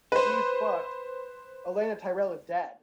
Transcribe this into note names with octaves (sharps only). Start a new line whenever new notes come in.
B4 C5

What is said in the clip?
She's fucked. Olenna Tyrell is dead.